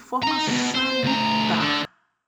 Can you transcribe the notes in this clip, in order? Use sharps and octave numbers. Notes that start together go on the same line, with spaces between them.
D#4 A#5
D2 B2
C5
D2 A#5
D3